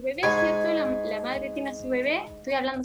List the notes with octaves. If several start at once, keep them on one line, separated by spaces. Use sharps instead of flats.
G#2 C#5 G#5 B5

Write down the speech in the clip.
bebé, ¿cierto? La, madre tiene a su bebé, estoy hablando